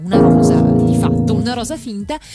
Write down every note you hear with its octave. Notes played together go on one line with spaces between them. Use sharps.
E2 A2 C#3 A#3